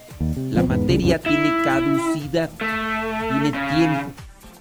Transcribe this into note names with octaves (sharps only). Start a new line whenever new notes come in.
D#2
C3
C#2 F3 B3 C4
E2 G#2 B3
C2 C#3 G3 A3
C2 F#2 A#2 C#3
E4
A3
C#3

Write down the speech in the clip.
La materia tiene caducidad, tiene tiempo.